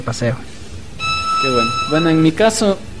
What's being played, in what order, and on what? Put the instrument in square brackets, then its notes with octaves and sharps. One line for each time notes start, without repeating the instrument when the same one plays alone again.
[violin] E6